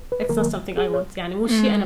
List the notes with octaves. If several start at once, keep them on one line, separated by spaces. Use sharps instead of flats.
B4
D#3 F#3 A#3 A#4
G#4
C#5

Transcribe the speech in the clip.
it's not something I want يعني مو شيء أنا.